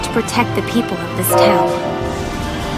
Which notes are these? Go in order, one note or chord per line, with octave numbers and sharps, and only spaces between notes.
F4 C5 D5 E5 F#5 A#5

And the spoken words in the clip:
to protect the people of this town.